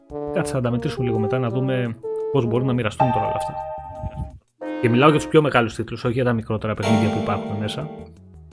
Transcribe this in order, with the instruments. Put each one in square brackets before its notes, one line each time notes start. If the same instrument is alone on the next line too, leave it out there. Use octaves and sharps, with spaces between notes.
[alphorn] D3
A#3
G4
G3
A4
G#3
[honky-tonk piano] D#5 G5 A5
[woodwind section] F2 D#4
[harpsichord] D#3 E3 G3 A3 A#3 A#4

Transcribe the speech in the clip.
κάτσε να τα μετρήσουμε λίγο μετά να δούμε πώς μπορούν να μοιραστούν τώρα όλα αυτά. Και μιλάω για τους πιο μεγάλους τίτλους, όχι για τα μικρότερα παιχνίδια που υπάρχουν μέσα.